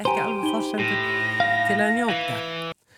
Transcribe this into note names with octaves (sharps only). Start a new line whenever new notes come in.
G4 C5 G#5 A#5 D#7
D#4 B5 G7
A2 A#6
F5
E3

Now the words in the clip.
ekki alveg forsendur til að njóta.